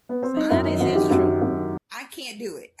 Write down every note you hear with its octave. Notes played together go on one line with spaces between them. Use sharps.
B3
C4
D#4
F#2 E4
D#3 D#4
F#2 F#4
D#3 G4
F#2 F#4
D#3
F#2 F#4
D#3